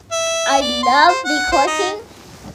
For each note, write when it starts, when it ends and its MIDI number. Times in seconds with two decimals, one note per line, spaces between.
0.12 0.58 76
0.61 0.80 74
0.83 1.04 84
1.08 1.20 72
1.25 1.50 78
1.52 1.65 72
1.67 1.90 63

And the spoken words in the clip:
I love recording,